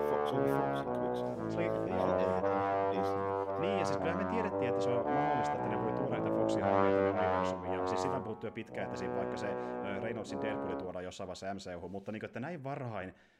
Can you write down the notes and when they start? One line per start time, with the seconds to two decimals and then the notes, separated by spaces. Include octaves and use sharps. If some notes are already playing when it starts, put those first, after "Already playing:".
Already playing: D2 D3
0.32 C#2 C#3
0.83 B1 B2
1.36 A1 A2
1.89 F#2
2.41 G2
2.93 G2
3.45 G2
3.98 F#2
4.50 G2
5.03 D2 D3
5.55 B1 B2
6.07 A1 A2
6.60 G2
7.12 F#2
7.65 F#2
8.69 B1 B2
10.27 C#2 C#3